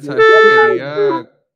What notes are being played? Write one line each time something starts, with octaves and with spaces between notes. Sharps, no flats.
A4
G#4
E4